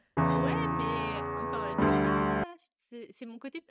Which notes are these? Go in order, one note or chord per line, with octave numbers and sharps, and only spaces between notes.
E2 C#3 E3
D2 D3 G3